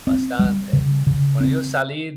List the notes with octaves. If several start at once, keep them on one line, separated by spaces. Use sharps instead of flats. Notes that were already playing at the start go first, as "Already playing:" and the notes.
C4
G3
C#3
C#3
C4